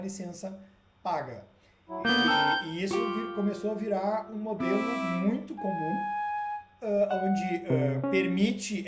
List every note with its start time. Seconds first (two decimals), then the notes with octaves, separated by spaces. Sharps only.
1.89 F#3 E4
2.05 D#2 D3 A#3 B3 G6
2.28 C4 A#4 G5 A5 E6
2.91 F4 G4 C#6
4.60 C4 E4 E5 D6
5.59 G#5
7.11 F#5
7.70 C3
8.04 C#4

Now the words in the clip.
licença paga. E, e, e isso vir, começou a virar um modelo muito comum, uh, onde uh, permite